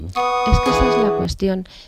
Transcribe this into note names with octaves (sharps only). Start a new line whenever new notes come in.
B3 C#6 D#6
E3 D4 G#4